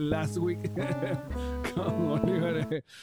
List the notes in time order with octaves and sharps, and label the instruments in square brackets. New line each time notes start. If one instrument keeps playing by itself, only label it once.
[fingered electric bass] G#2 G#3
[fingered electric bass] C3 C#4 [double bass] D4
[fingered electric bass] C#2 [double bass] B3
[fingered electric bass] G2 [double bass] A3 E4
[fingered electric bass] B2 G#3 A#3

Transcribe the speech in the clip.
Last Week con Oliver, eh,